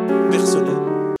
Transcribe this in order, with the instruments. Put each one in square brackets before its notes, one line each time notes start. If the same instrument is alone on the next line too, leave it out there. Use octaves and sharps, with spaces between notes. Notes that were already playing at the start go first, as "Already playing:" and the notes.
Already playing: [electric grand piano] F#3 A3 F#4
[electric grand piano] C#4 [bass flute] G4
[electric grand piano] F#3
F#4
[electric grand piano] D3 [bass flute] G4
[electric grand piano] D#4